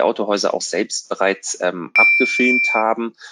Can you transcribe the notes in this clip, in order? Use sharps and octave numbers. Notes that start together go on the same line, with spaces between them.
D7